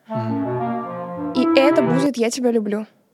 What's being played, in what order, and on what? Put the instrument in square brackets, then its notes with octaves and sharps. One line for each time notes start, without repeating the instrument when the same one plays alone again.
[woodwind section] A3
F#2
B2
A#3
F3
G2
E4
E4
C3
E3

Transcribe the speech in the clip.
Мгм. И это будет «я тебя люблю».